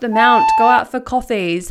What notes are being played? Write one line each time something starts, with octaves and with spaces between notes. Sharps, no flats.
A5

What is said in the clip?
the mount, go out for coffees.